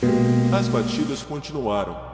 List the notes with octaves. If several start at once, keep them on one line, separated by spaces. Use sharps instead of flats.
B2 G#3 A#3 G4